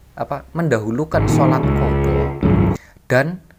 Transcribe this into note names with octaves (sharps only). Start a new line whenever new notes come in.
G#1
A#2 D#3
C#2
G#1 C#2 F#2